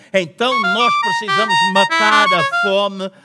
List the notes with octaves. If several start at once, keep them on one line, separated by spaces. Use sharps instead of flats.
C#6
F5
D6
A#5
G4
A#5
A#5
E4
D4
C#6
C#5
F5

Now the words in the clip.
Então nós precisamos matar a fome